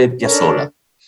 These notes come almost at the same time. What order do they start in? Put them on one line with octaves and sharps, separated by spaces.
C#4 A#4 A4 D4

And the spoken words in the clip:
de Piazzolla.